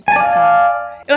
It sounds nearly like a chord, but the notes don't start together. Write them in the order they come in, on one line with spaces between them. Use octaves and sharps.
G#5 A5 D5 F5